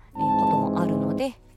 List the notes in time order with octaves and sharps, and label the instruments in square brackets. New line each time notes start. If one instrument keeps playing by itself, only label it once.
[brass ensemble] G#2 E3 G#3 C4 A5